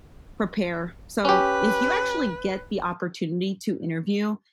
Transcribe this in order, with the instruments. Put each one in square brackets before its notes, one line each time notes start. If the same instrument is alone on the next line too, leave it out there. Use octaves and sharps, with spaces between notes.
[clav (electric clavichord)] C#4 G4 [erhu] B4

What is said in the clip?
prepare. So if you actually get the opportunity to interview,